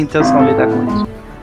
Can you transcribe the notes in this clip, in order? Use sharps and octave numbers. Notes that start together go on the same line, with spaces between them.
G#1
A4
A2
B3
G#3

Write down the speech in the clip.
intenção lidar com isso.